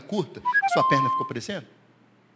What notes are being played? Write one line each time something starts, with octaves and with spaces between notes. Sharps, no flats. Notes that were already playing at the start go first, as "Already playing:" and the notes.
B5
G#6
G5
F5
C6